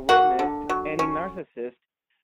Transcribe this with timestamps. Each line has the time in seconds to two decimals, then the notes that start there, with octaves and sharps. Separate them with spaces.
0.09 A#3 F#4 F#5
0.39 D3
0.69 F#3
0.99 C#4